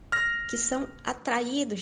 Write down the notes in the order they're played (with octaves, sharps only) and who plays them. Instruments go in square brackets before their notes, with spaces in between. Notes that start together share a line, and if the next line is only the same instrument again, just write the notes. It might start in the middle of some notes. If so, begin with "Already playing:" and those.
[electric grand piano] F6 A#6